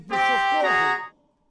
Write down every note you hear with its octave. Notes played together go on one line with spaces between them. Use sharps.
C4 G4
F#4 G#4 A#5